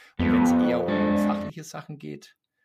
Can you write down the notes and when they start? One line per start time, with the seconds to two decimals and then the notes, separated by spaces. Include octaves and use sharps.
0.19 F2 B3
0.88 G#3 D4 D5